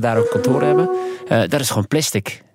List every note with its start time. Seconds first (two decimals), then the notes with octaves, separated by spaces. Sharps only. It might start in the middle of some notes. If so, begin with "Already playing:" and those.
0.14 A#4
0.25 B4
0.37 B3
0.49 F#4